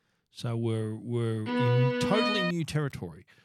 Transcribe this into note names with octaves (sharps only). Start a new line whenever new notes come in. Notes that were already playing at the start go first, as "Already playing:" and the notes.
B3
D#5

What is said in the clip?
So we're we're in totally new territory,